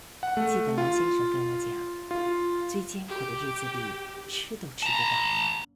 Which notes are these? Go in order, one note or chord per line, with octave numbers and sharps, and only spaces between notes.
F#5
A3
F4
F4
G4
A5 A#5